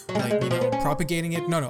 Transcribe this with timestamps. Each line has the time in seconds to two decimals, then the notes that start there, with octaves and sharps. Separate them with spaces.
0.09 F#3
0.15 G#3
0.19 G3
0.31 G#3
0.41 F#3
0.51 F3
0.61 B3
0.72 C#4
1.35 F4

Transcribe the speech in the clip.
like you know propagating it. No no.